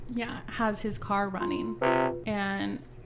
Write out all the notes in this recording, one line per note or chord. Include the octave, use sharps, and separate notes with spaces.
F4 C6
C3 F4 B4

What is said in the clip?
yeah, has his car running. And